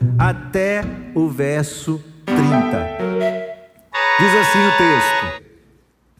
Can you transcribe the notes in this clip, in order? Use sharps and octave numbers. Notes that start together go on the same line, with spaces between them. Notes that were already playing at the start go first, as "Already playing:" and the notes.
B2
D4
B3
G2 G3 B3
A4 E5 G5
F#3 A#4
E5
G#4 B4 C#5 A5 A#5